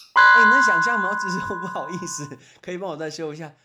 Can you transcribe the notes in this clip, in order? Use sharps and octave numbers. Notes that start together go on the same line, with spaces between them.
B5 C6 F#6 G#6